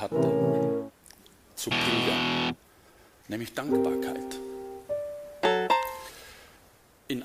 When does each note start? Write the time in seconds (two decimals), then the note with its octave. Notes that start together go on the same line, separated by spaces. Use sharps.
0.12 A2 C3 E3 C#4 A#4
1.72 E2 B2
3.68 C4 G4 A#4
4.89 D5
5.43 F#3 A4
5.70 C5 A5 A#5